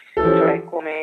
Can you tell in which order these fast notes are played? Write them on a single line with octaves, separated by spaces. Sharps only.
A4 E3 G4 F3 C#4